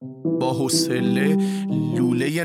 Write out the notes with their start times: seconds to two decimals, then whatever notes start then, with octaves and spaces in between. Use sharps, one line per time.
0.01 C3
0.25 E3
0.49 C3
0.73 E3
0.97 G3
1.20 G3
1.45 G3
1.69 D#3
1.93 F3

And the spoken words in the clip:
با حوصله لوله